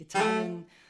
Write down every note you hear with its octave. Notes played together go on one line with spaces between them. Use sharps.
G3
A3